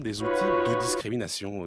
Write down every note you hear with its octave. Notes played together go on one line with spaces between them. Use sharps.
D#4 F4 F#4 B4 C#5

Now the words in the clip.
des outils de discrimination,